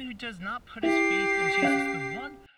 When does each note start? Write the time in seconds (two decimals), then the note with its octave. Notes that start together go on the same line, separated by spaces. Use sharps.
0.83 E4 G4 C7
1.62 C#4 F5 F#6